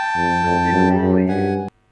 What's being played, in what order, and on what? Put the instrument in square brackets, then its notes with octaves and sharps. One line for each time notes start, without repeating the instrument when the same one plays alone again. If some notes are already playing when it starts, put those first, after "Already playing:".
Already playing: [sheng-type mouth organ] G5 A5
[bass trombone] F2
F2
F#2
F#2
[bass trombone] G2 [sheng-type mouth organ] F#5 G#5